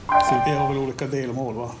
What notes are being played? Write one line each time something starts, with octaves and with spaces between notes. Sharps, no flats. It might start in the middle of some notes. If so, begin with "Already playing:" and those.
D5 G5 C6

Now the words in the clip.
Ja, vi har väl olika delmål va?